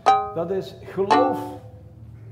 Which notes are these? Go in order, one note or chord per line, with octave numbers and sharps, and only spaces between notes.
G#3 G5
D4 F#4 A4